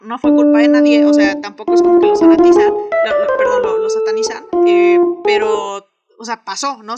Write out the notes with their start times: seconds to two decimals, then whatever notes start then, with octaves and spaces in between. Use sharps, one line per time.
0.24 D4
1.68 F4
1.85 F4
2.03 G#4
2.21 E4
2.39 F4
2.56 G#4
2.92 E5
3.11 D5
3.29 C5
3.39 C5
3.45 B4
3.64 A4
4.53 F4
5.25 G#4
5.42 A4